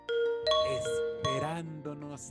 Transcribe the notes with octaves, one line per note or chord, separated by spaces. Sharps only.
A#4
D#5 C#6
A#4
D#5 C#6